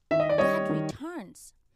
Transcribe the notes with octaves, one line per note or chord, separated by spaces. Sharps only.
D#3 E5
D#5
D5
G3 C#5 D#5
D#3